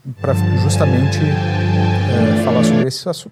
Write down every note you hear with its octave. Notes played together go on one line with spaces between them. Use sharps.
G2 D3 F3 A5
G#5
G5
E3 A3 D4 F4 D5
C#5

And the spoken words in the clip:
para justamente uh, falar sobre esse,